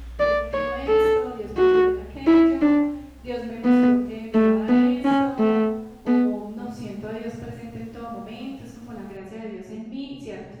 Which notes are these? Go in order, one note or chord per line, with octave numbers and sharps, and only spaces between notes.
D5
C#5
A4
F#4
E4
D4
B3
A3
B3
C#4
A3
B3